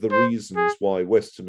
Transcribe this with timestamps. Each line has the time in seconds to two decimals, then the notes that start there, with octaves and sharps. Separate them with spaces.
0.12 C5
0.57 G#4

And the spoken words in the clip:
the reasons why Western